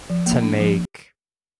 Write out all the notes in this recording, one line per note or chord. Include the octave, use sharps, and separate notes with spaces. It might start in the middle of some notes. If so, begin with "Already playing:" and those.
F3
A#3
D4
F3